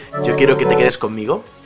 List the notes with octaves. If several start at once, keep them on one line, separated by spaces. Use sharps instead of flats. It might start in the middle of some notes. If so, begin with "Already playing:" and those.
D3 F#3 D5 E5
C#5 D#5
A#4 C5
D3 F#3 A4 B4